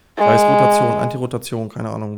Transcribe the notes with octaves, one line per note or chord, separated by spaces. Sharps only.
G#3